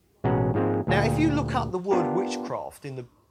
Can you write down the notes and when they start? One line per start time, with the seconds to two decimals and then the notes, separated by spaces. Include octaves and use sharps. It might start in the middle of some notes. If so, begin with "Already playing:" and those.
0.24 A1 B2 G#3 C#4 F#5 A#5
0.54 G#2 F3 G#3 A#3 C4
0.87 D2 A#2 G#4 F5 G5
1.91 B3 D4 F4 G4 A#4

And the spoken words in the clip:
Now, if you look up the word witchcraft in the